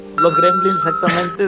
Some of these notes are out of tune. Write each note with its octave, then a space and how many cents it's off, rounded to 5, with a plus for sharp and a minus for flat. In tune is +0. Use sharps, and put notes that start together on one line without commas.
E6 +45
E6 -35